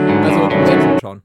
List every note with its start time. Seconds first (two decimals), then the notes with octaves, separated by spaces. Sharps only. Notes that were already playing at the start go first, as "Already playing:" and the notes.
Already playing: D3 F#3 A3 D4
0.09 G#2
0.30 G2
0.50 G2 C3 D#3 F#3 A3 C#4
0.71 F#2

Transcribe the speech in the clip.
also, wenn, wir schon schauen.